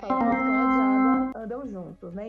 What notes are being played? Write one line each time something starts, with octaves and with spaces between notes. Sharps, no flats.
C4
A#3
C4